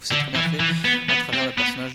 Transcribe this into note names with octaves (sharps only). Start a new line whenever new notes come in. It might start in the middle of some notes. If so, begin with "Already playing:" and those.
D3
E3
E3
B3
B3
C4
B3